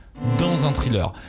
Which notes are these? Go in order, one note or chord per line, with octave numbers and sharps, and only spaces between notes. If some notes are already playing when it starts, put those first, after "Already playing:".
D3 B3 C4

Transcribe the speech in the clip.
dans un thriller.